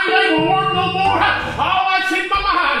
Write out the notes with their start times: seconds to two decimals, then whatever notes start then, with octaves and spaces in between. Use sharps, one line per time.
0.08 A4 F#5 F7
0.38 C#3 E3 F#3
0.73 G2 A#2 F3
1.05 G1 G2 D4 F4 B4
1.42 D#2 A#2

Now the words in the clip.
ain't able to work no more. All that's in my mind.